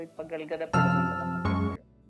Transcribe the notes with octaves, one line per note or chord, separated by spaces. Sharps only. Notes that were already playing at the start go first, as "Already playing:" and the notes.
F#2 C3 F3 A5 E6 F6
F#2 G#3 C#6